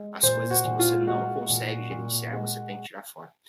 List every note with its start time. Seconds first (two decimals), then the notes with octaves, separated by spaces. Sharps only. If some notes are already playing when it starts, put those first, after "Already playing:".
Already playing: G#3
0.23 A#2 C5
0.50 F#4
0.65 A#2
0.79 F4
1.07 G#3 F#4
1.49 A#2
1.90 A#2
2.33 G#3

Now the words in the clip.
As coisas que você não consegue gerenciar, você tem que tirar fora.